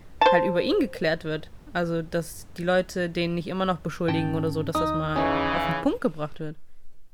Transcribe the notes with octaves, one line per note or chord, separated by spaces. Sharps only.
C5 A5
G#2 D3 C#4 G5 A5
D#2 D#4 D#6
C#3 E3 C#4 D#4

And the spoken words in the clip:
halt über ihn geklärt wird. Also, dass die Leute den nicht immer noch beschuldigen oder so, dass das mal auf den Punkt gebracht wird.